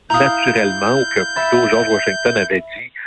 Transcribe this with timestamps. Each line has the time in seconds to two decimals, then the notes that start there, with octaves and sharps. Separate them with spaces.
0.10 E4 F5 A#5 D#6 G6
1.36 E5 B5 A6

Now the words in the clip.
naturellement ou que plutôt George Washington avait dit